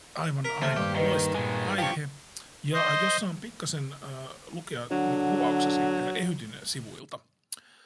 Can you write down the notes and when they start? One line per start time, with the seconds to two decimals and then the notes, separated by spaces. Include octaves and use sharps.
0.44 A#4 B6
0.62 D#2 C3 A3 C5 F6
0.77 G2 G4
0.95 D#3 B4 D#5 G7
1.35 A#2 D#3 G#3 G#5
1.78 G2 F3 G4 F5 A5 C#6
2.73 C5 D#5
4.91 D3 F#3